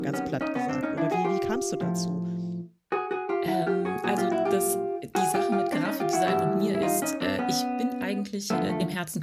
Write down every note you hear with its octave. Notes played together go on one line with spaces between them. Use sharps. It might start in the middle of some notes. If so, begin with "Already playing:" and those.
Already playing: D2 C3 D#3 F#3
B3 C#4
C#4 D#4
B3 C#4
C4 D4
C#4 D#4
D4 E4
F#4 G#4
F4 G4
A2 F3
F#4 G#4
F#4 G#4
F4 G4
E4 F#4
F4 G4
F#4 G#4
C2 A#2 F#3 F#4 G#4
F4 G4
E4 F#4
F4 G4
F#4 G#4
F4 G4
F4 G4
C4 D4
C#4 D#4
F4 G4
E4 F#4
A2 E3 G3 E4 F#4
E4
D#4 F4
C#4 D#4
C4 D4
B3 C#4
F#2 D3 F3 A3 B3
A3